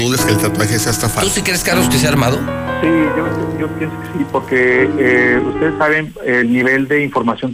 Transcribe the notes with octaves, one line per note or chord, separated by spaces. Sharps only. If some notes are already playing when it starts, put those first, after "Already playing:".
G#2 E3 B4
E2 B2
C#5
C5
C5
A#4
B4
G#2 E3 A#4
A4
G2 D#3 A#4
G#4
G#4
G4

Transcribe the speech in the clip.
dudes que el tatuaje sea hasta ¿Tú falso. sí crees, Carlos, que se ha armado? Sí, yo, sé- yo pienso que sí, porque eh, ustedes saben el nivel de información